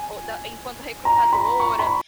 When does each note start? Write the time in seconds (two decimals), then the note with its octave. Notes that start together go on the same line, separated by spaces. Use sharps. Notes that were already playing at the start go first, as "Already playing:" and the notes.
Already playing: G#5
1.05 A#5
1.33 B5
1.60 C#6
1.79 B5